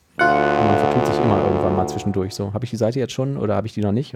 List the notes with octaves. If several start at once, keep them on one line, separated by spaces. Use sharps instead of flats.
D2 F4 F#5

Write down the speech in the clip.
Und man vertut sich immer irgendwann mal zwischendurch. So, habe ich die Seite jetzt schon oder habe ich die noch nicht?